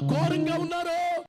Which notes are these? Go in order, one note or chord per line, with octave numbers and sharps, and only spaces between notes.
C#3
D3
D#3
D#4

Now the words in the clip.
ఘోరంగా ఉన్నారో